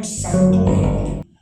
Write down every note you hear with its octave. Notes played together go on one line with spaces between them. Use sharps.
G1
F#3
F#2
G1
G1